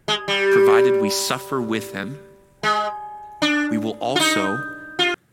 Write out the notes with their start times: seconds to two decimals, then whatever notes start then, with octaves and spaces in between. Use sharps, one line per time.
0.08 G#3
0.28 G3
2.63 G#3
3.42 D4
4.16 F4
4.20 D#4
4.99 F4